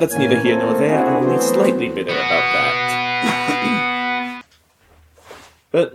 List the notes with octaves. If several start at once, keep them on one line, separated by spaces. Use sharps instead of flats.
A2 E3 A#3 C#4 G#5
A3 A#3 C4 A4
C4 D4 E4 F#4 G#4
E3 F#3 A3 B3 C4 C5
B3 F#4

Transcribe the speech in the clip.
that's neither here nor there. I'm only slightly bitter about that. but